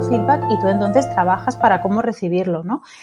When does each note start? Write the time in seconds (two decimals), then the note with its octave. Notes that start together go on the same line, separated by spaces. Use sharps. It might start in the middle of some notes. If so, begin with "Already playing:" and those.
Already playing: A2 F3 A3
0.13 F5
0.42 A5
0.72 F5
0.84 D#5
0.97 F5
1.60 F5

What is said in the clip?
feedback y tú entonces trabajas para cómo recibirlo, ¿no?